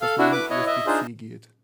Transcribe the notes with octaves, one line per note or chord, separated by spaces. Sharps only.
A4 F5
D4 E4 F#4
B4 D6
E4 C#5 D#5
D#5 E5
D4 D#4 F4 G#4 C5